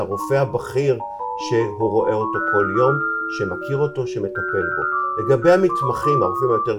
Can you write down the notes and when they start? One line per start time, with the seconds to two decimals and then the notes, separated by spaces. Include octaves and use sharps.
0.11 C#6
0.19 D#4 A#5 C6
0.40 G#4
0.60 G#4
0.80 D5
1.00 D5 G#5 A#5
1.19 B4 A5 B5
1.40 D#4 A5 B5
1.60 G#4 A#5 C6
1.80 D5 G#5 A#5
2.00 E4 A5 B5
2.20 E4 B5 C#6
2.34 E6 F#6
2.40 D5
2.47 E6 F#6
2.61 E4 D#6 F6
2.74 D6 E6
2.81 A4
2.88 D#6 F6
3.00 A4 D#6 F6
3.21 E4
3.41 F#4
3.61 D5
3.82 F#4
4.02 F#4
4.22 D5
4.35 F6 G6
4.42 F#4
4.48 E6 F#6
4.62 D5 F6 G6
4.71 E6 F#6
4.82 F#4 D#6 F6
4.92 D6 E6
5.03 C#5
5.22 F4
5.42 F4 E6 F#6
5.63 A#4
5.69 C6 D6
5.82 C#5 B5 C#6
6.02 F4 C6 D6
6.23 F4 C#6 D#6
6.36 C#6 D#6
6.43 A#4
6.49 C6 D6